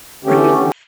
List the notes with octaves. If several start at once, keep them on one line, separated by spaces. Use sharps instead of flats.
E2 D3 A3 C#4 G4